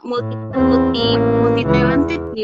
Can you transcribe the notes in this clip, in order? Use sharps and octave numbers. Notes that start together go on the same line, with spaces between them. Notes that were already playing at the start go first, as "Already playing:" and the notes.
A2
E2 C4
A1 A#3
C#2 E3
E2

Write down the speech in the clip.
multi multi multi talented Multi